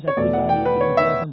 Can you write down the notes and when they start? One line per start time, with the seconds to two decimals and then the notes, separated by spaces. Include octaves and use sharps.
0.08 C#5
0.17 E2 B2 A3 D5
0.33 F#5
0.49 G5
0.65 B4
0.81 C#5
0.97 E5